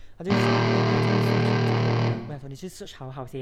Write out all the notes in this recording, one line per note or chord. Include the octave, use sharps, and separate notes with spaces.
A#2 G3